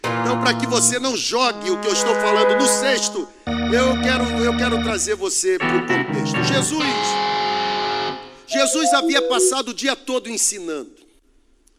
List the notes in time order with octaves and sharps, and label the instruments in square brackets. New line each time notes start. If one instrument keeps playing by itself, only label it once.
[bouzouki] A#2 E3 F4
[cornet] G#3
[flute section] B4
[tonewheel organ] D#2 A#3 D5 F#5 D#6 A#6
[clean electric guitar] E3 B3 F#4 G4 A4 C#5
C3 A3 E4 F#4
C#2 D#3
E2 B2 D3 G3 C#5
[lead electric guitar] C4 G#4
[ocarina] E5
C5
F5
E4
B4
F#4